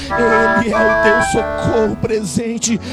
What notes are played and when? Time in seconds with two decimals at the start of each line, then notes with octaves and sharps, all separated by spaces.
0.09 G3 E4 G4
0.30 A4
0.73 A3 E4 D6
0.89 D6
1.04 A5
1.19 G5
1.35 A3 D4